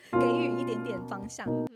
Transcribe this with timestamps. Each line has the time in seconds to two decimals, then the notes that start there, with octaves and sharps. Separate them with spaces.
0.12 B2 A#3 C#4 F4
1.46 B2 A#3 D#4